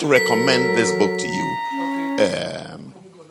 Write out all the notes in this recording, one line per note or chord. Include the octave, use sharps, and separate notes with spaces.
F#3 A4 A#4 B6
A#5
C#4